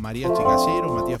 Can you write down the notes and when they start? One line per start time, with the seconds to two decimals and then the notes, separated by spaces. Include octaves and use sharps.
0.24 F3
0.29 A3
0.34 F4
0.40 D4
0.45 C4